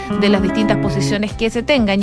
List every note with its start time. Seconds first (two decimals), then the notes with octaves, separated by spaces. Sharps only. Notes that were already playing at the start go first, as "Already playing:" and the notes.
Already playing: G4
0.10 G#3
0.30 C#4
0.49 E4
0.68 C#3
0.88 C#3